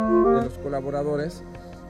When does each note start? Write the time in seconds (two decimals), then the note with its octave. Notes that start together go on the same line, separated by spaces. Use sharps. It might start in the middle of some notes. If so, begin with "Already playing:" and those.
Already playing: A3
0.09 F4
0.24 A#3 G4